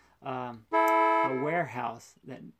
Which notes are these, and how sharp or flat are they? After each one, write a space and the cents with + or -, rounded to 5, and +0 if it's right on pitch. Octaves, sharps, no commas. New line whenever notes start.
E4 +0 A4 -30